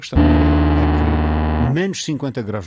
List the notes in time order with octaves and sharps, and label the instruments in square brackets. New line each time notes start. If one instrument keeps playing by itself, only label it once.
[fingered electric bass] D#2 D4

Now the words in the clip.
questão, Miguel, é que menos 50 graus